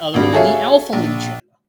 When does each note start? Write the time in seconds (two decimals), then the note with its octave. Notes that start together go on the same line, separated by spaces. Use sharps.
0.14 G#1 D2 G3
0.32 F#4 G#4 A4 C#5 E5 F5
0.93 A#1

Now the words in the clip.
other than the Alpha Legion.